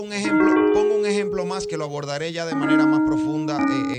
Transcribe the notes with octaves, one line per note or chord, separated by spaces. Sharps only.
D#4
F#4
F#4
G#4
G#4
C#4
D#4
C#4